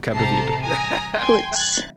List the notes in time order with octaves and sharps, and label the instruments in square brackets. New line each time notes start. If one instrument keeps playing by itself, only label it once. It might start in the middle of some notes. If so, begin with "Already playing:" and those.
[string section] A1 C3 A4 A5 A#5 C7
G#5 A#5 D#6 A#6
G5 G#5 C6
F#6 G#6 A6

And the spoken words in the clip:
quebra o vidro. Putz.